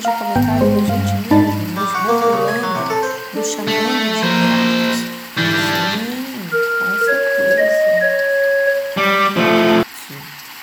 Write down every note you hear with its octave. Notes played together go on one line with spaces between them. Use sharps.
F5 A#5
G#1 B3 G5
G#3 C5
G2 F5
G#2 D4 D#4 A5 B5 A6
G3
F#4
A#3
A#3
C#3
G#5
F#3
C3
A4
C5
D4 A4
A3
F3 A#3 A#4 C5
G#2 D3 E3 G3 D4
A#4
C#5
D#5
C#5
G3
F3 A3